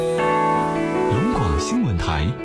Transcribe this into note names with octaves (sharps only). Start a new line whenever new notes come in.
A3 D4 A4 C#5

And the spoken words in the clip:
龙广新闻台，